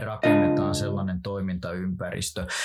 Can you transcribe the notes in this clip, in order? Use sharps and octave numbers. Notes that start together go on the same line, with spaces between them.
C#2 D4 F4 D#5